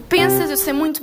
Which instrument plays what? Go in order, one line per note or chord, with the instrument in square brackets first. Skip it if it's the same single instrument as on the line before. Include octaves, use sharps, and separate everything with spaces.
[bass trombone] C3 [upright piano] G4